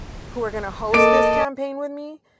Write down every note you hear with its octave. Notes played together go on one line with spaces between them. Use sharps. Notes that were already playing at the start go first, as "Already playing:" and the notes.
A#3 A4 D#5 D6 D7